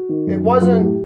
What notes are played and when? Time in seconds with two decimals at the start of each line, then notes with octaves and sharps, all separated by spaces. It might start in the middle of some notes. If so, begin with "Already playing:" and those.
Already playing: F#4
0.09 D#3
0.27 F#2
0.44 F#2
0.61 F#3 F4
0.73 G4
0.79 A2
0.84 G4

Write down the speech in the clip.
It wasn't